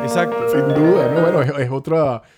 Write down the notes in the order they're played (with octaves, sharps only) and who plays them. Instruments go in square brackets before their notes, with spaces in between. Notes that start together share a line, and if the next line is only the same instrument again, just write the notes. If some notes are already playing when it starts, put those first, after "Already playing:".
Already playing: [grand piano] A#3 [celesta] D5
[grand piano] A#3
A#3
[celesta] A#4
[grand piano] C3 [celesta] C5
[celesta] D#5
[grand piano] D#3
[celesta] D#5
[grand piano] D#4 [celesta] D5
[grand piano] D#4 [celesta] C5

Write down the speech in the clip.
Exacto. Sin duda, ¿no? Bueno, es, es otra,